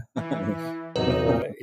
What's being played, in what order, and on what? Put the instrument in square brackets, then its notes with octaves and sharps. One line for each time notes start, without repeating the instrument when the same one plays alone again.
[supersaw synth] E3
[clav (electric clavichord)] E2 C3 F#3 [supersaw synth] D#4 [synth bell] B4